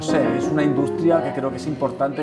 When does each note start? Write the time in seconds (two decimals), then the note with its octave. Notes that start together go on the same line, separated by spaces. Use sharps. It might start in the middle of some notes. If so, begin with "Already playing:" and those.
Already playing: D#3
0.08 G#3 C4 D#4
0.25 F#2 C#4 F4
0.43 F3 D#4 F#4
0.60 G#3 D#4 F#4
0.77 G#2 F4 G#4
0.95 F#3
1.11 F#3 D#5 F#5
1.29 F#3
1.46 F2
1.63 C3
1.80 F#3
1.97 F#3